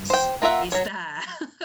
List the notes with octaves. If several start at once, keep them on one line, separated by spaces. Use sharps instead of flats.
C5 G5
A#3 F4 A#4 E5 F#5
F#3 C#5